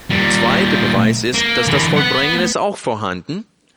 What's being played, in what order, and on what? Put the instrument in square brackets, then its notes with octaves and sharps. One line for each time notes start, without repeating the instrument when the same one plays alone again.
[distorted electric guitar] A#2 G3
A#3
D3 E3
B3 F#5